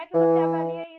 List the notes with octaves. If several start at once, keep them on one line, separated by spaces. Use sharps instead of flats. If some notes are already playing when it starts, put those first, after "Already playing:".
E3